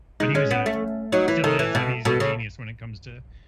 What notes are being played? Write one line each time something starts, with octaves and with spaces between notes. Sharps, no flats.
G#3 D#4
G#3 C#4
B3
A3
F#3 D#4
E3 E4
D#3 A4
E3
B2
B2 A4
C#3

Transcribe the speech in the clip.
but he was a still is i mean he's a genius when it comes to